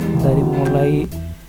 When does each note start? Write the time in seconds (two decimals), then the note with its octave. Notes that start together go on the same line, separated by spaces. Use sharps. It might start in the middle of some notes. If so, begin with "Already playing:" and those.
Already playing: E2 G#3
0.14 D#2
0.40 F#3
0.67 F#3